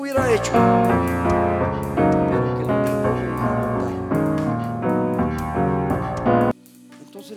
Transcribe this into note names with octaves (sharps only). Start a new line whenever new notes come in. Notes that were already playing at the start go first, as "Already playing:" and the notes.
A#1
A#2 F#3 A#3
F2
F3 G#3
C#2
C#3 F#3 A#3 D#4
B2
G#3 C#4
B1
A#2 G#3
F#2
D#3 G#3 C#4 G#4
A#2
F#3 B3 D#4
D#2
C#3 F#3 A#3
A#1
A#2 G#3 B3 F4